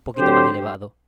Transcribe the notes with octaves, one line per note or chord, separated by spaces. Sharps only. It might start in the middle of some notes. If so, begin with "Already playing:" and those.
D3 F#3 C4 G4 C5